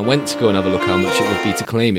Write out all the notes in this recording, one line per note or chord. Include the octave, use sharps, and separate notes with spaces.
G#2 F3 C4 D4
F4
C4 A#4 B4
A3 C4 D#4 F4 F#4 A#4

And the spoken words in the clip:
went to go and have a look how much it would be to claim.